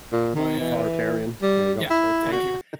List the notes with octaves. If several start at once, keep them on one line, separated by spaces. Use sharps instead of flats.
A#2
D#3
E3
G3
E4
F#4